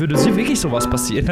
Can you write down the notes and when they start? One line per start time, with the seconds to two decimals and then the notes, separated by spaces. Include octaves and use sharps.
0.13 D#3 F#3 A3 C4
0.76 B2 E6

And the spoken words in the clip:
würde wirklich sowas passieren.